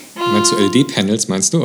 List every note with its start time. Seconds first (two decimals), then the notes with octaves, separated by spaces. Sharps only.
0.17 F4